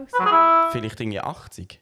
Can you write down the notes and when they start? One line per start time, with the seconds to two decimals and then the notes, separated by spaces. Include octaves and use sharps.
0.13 B4
0.19 F#3
0.25 G#4
0.31 E4